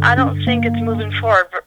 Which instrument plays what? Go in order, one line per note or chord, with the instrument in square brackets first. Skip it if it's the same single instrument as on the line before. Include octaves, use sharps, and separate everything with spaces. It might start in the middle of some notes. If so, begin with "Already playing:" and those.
Already playing: [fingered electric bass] G2 D3
C#4
A#3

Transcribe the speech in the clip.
I don't think it's moving forward